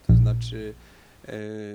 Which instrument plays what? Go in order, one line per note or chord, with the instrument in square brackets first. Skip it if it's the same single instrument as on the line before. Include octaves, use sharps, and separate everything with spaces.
[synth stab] A#1